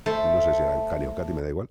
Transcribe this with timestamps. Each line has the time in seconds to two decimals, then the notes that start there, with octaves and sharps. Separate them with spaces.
0.06 A3 A4 C5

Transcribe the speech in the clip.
no sé si era el caniocati, me da igual,